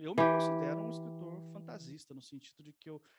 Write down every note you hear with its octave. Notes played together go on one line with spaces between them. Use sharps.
E3 G4